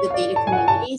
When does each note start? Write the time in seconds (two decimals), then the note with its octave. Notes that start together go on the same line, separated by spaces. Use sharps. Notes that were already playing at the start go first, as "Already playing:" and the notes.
Already playing: C#5
0.10 F5
0.14 D5
0.36 A5
0.47 G#5
0.52 F#5
0.58 G#5
0.68 A5